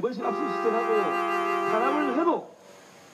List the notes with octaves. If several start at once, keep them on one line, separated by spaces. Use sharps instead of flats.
G3 F4 G4 G#4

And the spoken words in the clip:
번씩 압수수색하고 탄압을 해도